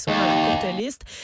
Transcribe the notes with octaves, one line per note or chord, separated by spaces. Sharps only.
D#2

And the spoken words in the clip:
soit dans la courte liste.